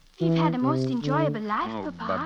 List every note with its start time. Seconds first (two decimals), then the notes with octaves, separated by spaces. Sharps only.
0.21 E3
0.62 C3
1.03 D3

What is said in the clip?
We've had a most enjoyable life, Oh, Papa.